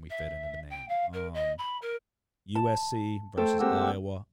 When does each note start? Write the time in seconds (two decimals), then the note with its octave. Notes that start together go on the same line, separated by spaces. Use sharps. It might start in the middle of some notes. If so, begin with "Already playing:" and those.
0.10 E5
0.70 G5
0.88 F5
1.13 A#4
1.34 D#5
1.58 B5
1.81 A#4
2.55 A5
3.38 A3 A4 C5 G5
3.59 G#3 A#3 C4 G4 F#5 E6